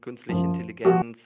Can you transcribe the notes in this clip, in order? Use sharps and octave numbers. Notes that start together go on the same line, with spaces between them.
F#2 F3
F3 F#4